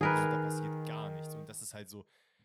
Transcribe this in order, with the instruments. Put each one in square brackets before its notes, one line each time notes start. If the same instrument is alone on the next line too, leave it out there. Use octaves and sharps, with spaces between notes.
[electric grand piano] D#3 [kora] G#4 A#4 B4